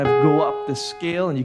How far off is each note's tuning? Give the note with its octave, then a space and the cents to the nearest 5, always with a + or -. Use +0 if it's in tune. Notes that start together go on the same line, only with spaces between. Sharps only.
G#4 +0 F#5 +0